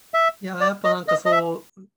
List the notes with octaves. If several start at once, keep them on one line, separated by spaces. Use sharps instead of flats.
E5
D5
D#5
D#5
D#5
E5